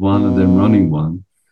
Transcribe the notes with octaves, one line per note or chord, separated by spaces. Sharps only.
B2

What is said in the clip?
one and then running one,